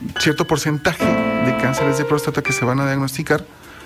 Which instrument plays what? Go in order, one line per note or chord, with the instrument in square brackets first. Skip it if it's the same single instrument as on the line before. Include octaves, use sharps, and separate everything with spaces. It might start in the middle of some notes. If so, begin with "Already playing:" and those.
[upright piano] F#6 G#6 F#7
[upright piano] A#1 A3 C4 [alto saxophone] E4
[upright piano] A#4 C5 A5
[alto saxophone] G4 [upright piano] D7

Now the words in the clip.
cierto porcentaje de cánceres de próstata que se van a diagnosticar.